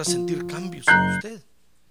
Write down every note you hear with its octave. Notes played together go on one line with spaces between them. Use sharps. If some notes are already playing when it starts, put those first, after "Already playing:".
F3
F#1 A#5 F#6 G6 C7